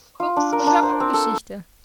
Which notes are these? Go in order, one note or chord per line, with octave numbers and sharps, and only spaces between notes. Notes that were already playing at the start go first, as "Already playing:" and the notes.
F4
D4
A#4
D4
C5
C4
A4